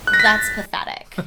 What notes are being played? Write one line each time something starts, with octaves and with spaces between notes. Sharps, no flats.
F#6
A#6
B6
A6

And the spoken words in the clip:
That's pathetic.